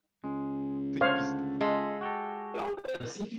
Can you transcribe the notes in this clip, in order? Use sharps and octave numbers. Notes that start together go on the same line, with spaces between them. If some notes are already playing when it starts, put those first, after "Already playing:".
C#2 G#3
D3 A3 C5 C#5 F5
G#3 F4 A4 E5
F#4 G4 A4